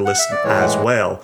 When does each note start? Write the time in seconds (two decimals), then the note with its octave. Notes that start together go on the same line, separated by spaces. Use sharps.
0.05 F#5
0.19 E5
0.31 D5
0.44 A2 E3 G#3 C#5
0.61 F#5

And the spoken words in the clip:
listen as well.